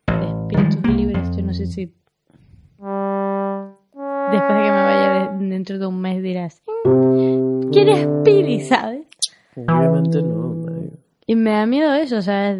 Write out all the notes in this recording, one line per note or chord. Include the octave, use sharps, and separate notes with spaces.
A1
D#3 F3 G3 G#3
C2 A#3
F2
G3
C#4
C3
D3
E3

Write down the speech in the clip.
espíritus libres, yo no sé si después de que me vaya de- dentro de un mes dirás, "Mm, ¿quieres Pili, sabes? Obviamente no, marico. Y me da miedo eso, ¿sabes?